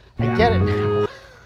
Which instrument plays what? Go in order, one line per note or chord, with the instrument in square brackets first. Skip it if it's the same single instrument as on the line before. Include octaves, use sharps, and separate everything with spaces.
[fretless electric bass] A#2 [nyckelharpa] F#4
[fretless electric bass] F2
F#2
[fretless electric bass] G#2 [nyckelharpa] G#4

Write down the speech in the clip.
I get it now.